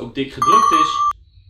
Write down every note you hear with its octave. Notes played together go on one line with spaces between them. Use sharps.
D6
C#6
C#6
D6